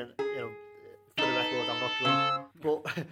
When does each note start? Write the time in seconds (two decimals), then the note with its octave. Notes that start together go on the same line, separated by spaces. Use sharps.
0.19 G#4
1.18 D#4 A4 B4
2.05 C#3 C5 E6